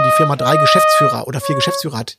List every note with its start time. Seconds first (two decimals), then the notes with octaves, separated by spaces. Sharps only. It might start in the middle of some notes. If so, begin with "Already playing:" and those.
Already playing: D#5
0.40 D#5
1.42 C#5